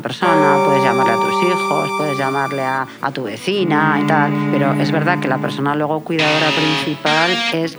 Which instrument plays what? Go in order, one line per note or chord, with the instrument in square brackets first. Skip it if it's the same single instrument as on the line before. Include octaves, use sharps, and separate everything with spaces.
[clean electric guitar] G3 C#5 [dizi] A#5 [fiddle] D6
[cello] D3 G#3
[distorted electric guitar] C#3 F#3
A#3